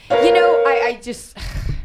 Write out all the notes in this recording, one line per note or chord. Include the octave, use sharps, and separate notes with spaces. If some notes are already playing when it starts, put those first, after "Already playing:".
A#4 B4 C#5 F5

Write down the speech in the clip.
you know, I, I just,